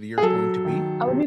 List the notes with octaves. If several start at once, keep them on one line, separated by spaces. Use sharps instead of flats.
G#4
F#3 A4
D#3
C3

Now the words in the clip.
the year is going to be? I will be